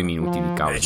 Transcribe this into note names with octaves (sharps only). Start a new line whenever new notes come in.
F3